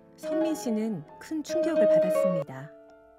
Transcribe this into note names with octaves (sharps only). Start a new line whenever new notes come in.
D#4
F#4
G#4
D#4
D#4
D#4
D#5
C#5